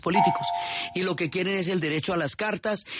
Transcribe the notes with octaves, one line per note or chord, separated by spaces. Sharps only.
F5 G5 A5 A#5